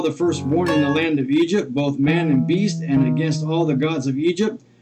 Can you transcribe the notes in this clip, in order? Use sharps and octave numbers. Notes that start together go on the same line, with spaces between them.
F#2 C#3
C#5 A5
E3
D#3